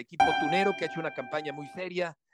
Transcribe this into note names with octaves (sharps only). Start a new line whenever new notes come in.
G5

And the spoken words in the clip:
equipo tunero, que ha hecho una campaña muy seria,